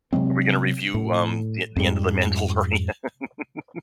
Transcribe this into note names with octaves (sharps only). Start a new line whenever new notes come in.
C3 F#3 G#3 C4
A2
F2 G#2 G3